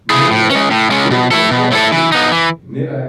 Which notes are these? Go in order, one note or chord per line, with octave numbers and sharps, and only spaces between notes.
A3 E4 G#4
A2
G#3 C#4
A2
G#3 C#4
B2
A3 E4 A4
B2
A3 E4 A4
E3
B3 D#4
E3